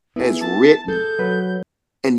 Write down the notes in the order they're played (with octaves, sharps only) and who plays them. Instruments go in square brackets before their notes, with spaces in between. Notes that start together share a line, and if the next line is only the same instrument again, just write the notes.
[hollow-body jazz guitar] B3 [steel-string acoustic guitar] E4 G#4
[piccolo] A5
[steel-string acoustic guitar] G#4 A4 [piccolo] G6
[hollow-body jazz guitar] F#3 B4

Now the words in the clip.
has written. And